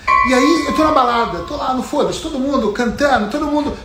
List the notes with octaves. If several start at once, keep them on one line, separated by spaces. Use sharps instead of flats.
C6 C#6 B6 C#7 D7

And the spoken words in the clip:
E aí eu tô na balada, tô lá no foda-se, todo mundo cantando, todo mundo.